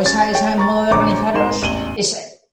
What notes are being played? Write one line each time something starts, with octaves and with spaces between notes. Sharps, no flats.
C#4 A6
C#5 G5
A#5 C#6 A6
A#1 D3 C5 C#5 A#5 D6
G#2 G#3 C4 D#4 C6 E7
A1 E2 D#7 F#7 G7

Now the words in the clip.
esa, ese modo de organizaros es